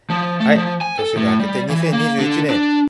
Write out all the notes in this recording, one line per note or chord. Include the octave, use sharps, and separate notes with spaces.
F3
A3
F3
G#5
A4
A2
G3
E3
A#3
D3
D4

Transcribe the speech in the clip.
はい。年が明けて2021年、